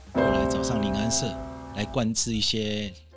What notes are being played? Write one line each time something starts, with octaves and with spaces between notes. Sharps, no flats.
D2 C3 G3 D4 C5